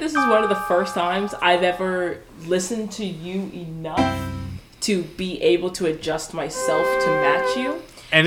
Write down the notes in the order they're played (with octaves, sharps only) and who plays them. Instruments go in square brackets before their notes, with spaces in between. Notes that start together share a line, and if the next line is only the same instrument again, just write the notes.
[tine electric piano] G#5 D6 D#6 G6
[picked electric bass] C2 F#2 [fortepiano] C4 E4 G5
[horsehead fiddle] G4 C5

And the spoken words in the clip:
this is one of the first times I've ever listened to you enough to be able to adjust myself to match you. And